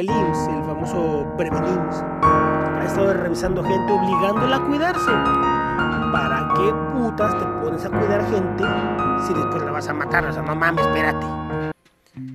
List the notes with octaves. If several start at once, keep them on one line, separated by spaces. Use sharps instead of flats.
F1 D#2 D#3 A#5
F1 D#2 D#3
F1 F2 D#3
F1 F2 D#3 C#6
A#1 A#2 F3
A#1 A#2 F3 A#5
G#5
C#6
C#2 C#3 F3 D#6
D#6
C#2 C#3 F3 F6
D#6
A#5
D#2 D#3 F6
F6
D#6
F6
D#6
D#2 D#3 C#6
G#1 G#2 F3 D#6
G#1 G#2 F3
G#1 G#2 F3 F6
D#6
G#1 G#2 F3 D#6
D#2 D#3
D#2 D#3 C#5
D#3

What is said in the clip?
el IMSS, el famoso Prevenims, ha estado revisando gente obligándola a cuidarse. ¿Para qué putas te pones a cuidar gente si después la vas a matar? O sea, no mames, espérate.